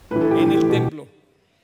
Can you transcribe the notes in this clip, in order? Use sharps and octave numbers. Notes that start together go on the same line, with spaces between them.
A2 E3 B4
A4
G4
A2 E3
B2